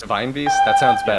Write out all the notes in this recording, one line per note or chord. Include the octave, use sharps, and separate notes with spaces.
G5